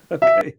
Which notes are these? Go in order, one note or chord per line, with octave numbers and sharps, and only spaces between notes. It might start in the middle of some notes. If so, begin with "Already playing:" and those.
E5